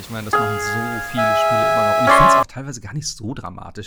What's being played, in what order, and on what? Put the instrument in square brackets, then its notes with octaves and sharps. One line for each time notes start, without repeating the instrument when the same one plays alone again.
[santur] G#4 F5
[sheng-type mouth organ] E5 G#5
[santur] C#4 D5 C6